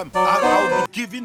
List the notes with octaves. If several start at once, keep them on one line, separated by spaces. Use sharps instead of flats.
F#3 D5
C#5
B3 D#4 C5
F#3 B4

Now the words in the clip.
um, I, I, will be giving